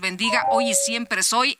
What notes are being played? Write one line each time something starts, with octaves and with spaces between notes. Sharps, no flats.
B5
D#5
A5
G5
C#5